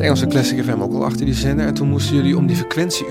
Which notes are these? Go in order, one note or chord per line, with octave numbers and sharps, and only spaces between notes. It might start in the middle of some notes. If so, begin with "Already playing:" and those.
Already playing: G2 E3 A3
C4
D4
B3
B2
F4
A3
B2
C2
E4
A3
D3
G2
G2
F3
D3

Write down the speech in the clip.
Engelse Classic FM ook al achter die zender. En toen moesten jullie om die frequentie